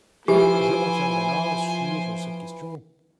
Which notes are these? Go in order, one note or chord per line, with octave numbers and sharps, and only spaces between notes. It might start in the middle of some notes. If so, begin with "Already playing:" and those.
E3 F3 G4 C5 G#5 D7